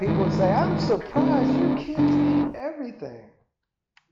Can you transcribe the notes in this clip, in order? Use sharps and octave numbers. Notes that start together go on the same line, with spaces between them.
D2 G#2 D#3 E3
F#1 D3 C4
F#1 C#3 D4